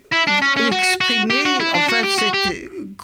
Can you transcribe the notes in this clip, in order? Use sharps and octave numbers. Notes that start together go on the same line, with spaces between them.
E4
D4
C#4
C#4
F#4
F#4
G4
F#4
E4
D4
F#4
G4
F#4
G4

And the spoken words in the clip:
exprimer fait cette,